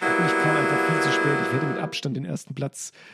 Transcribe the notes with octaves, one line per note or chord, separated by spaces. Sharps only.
F#3 G3 A#3 B3 E4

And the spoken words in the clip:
Und ich kam einfach viel zu spät. Ich hätte mit Abstand den ersten Platz